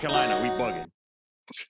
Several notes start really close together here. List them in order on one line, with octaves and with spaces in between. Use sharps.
D#4 F#4 C#5